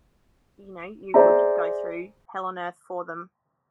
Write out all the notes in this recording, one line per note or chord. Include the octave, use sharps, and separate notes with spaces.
G#4 C5 D5 E5 A#5